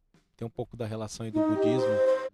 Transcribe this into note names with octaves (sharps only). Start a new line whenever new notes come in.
D#4
G4
C5
C5